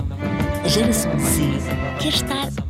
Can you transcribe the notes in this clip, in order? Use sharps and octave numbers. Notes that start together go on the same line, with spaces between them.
G2 E3 G3 D4 D5
D2 D3 A3 E4
E2 B2 G3 C4 E4
C3 F3 C4 E5
B2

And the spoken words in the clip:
A geração Z quer estar